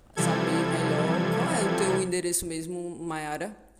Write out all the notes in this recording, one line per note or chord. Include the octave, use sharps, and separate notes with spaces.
C3 E3 F3 G3 A4 G#6